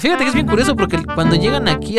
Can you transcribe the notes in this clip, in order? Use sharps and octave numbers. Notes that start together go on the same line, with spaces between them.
C4
D4
E1 D2 D3 A3 E4
E4
G4
G4
E4
D4
D2 D3 A3 D4 E4
G4
C4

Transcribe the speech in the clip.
Fíjate que es bien curioso porque cuando llegan aquí